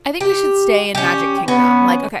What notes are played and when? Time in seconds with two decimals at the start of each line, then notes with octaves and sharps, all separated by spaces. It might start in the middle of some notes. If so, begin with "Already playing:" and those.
0.21 G4
0.95 C#4 G4
1.48 B3 C#4